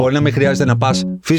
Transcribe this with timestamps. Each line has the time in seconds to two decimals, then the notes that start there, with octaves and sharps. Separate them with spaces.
0.21 A#2
0.44 F#3 C#4
0.67 A#2
0.90 F#3 C#4